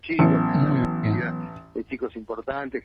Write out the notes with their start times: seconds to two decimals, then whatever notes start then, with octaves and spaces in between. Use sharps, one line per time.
0.19 A1 E3 F#3 B3